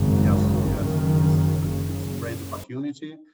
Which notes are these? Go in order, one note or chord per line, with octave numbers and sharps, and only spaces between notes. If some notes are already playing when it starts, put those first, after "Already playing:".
Already playing: G#1 F#2 C#3
D#3
F#1 F#2 C#3
F#1 F#2 C#3